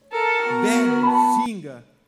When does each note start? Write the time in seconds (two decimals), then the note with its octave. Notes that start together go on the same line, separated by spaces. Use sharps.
0.12 A4 A#4 A5
0.44 B3 F#4
1.03 A5 B5